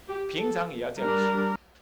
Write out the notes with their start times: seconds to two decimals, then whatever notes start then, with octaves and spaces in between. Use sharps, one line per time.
0.08 G4
0.38 A4
0.99 G3 D4 A#4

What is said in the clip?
平常也要这样修